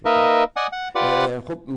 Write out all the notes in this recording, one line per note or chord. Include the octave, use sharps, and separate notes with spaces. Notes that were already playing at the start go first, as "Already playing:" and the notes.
A#3 D#4 A#4 B4 D#5 E5
D5 D#5 F#5 G#5 D#6
F#5
F4 G4 B4 D5 F#5 D6